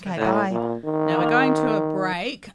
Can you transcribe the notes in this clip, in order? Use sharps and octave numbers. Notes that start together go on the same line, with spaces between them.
A2
A#2
D#3